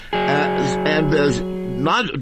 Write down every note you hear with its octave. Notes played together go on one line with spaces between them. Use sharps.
F#3 G#4